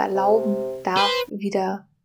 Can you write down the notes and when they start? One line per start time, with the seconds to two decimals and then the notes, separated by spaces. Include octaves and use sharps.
0.15 C3
0.97 B4 C5